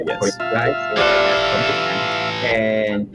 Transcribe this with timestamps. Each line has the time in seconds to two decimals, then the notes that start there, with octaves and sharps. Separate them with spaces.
0.07 F5 A5
0.40 F4 E5 F5
0.97 E3 G3 F4 A4 F#5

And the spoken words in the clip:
2 yes. for you guys, yeah, that's from Japan. And